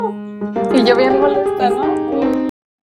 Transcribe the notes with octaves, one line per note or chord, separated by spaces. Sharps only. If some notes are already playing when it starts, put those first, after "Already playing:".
Already playing: G#3
G#3
G3 A#3
F4 G#4
G4
G#4
G4
G#4
G4
G#4
G4
G#4
D#4 G4
C#4
C4 D#4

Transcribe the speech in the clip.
y yo bien molesta, ¿no?